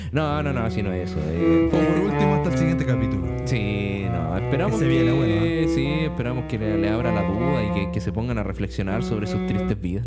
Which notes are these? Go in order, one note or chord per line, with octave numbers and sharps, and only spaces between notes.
F#3
E3
D#3
D3
C3
C3
B2
A#2
B2
E3
E3
F3
D#3
E3
F3
F3
F#3
F#3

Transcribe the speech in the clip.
No, no, no, así no es eso. eh. O por último, hasta el siguiente capítulo. Sí, no, esperamos Que se viene bueno, ¿eh? sí, esperamos que le, le abra la duda y que, que se pongan a reflexionar sobre sus tristes vidas.